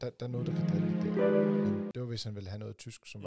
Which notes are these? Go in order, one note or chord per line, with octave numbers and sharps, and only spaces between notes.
D#3 F3 G#3
G4 B4 D5